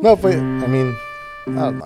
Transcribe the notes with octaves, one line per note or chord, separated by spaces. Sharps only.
C3 D5
C3 D5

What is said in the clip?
no, but I mean, I don't know.